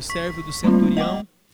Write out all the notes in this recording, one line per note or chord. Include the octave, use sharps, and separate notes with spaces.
C#6 B6
G3 A3 A#3 C4 F4
D#5 F#5 G5 D6